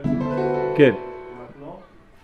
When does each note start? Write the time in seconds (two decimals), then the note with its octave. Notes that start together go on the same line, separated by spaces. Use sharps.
0.04 D3 G3 B3 D4 E4
0.21 A4 C5
0.31 B4
0.37 F#4 A4
0.54 F#4 A4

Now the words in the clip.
qui s'est passée à Provence okay. et, et, maintenant,